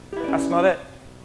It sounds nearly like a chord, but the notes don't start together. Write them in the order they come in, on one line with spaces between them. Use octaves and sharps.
G4 E4 B4 D5 C#4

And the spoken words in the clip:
That's not it.